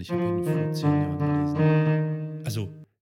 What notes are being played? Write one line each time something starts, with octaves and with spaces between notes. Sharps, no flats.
F3
D#3
D3
D3
D#3